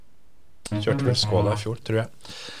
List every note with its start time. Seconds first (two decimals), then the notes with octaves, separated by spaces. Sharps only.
0.71 G#2
0.88 C#3
0.99 C#3
1.05 B2
1.22 G#2